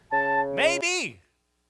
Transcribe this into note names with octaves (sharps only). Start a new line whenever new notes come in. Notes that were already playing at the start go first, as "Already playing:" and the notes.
C#3 A5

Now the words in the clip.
Maybe.